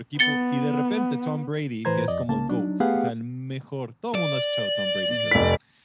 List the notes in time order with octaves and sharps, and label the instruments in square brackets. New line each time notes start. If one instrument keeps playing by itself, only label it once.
[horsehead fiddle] B3 [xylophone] A6 C#7 G7
[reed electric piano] A2 E3 B4 C5 A#5 G#6
F2 D5 D#5
C2 C#3 A#3 A5
F#3 D4 D#4
A3 B3 G4 G#4 F5 F#5
[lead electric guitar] D5
[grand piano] F1 B6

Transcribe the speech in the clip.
equipo. Y de repente Tom Brady, que es como el GOAT, o sea, el mejor. Todo el mundo ha escuchado a Tom Brady, creo, ¿no?